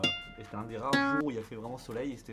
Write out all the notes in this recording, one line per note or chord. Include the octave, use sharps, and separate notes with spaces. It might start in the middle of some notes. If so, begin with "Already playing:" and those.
F5
C#4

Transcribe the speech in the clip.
euh, et c'était un des rares jours où il a fait vraiment soleil et c'était